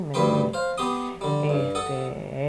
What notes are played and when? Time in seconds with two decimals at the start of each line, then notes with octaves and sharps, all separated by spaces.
0.14 D2 G2 G3 B4 G5 C6
0.54 C5 F5
0.78 B3 G4 C6 D#6
1.21 D3 G3
1.49 G2
1.75 A4 F#5 D#6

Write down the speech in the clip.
¿me entiendes? Este,